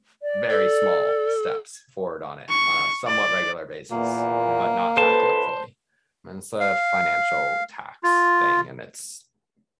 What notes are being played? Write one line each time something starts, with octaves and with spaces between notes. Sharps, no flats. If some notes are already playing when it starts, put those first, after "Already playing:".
D5
A4
C#6
D5
E2 A#2 A#3
C#2 A4 B4 C5 A5
F5
F4